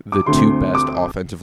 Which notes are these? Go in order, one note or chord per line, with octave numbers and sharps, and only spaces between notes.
D6
D2 D3 A3 C4 C6
D6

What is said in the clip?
the two best offensive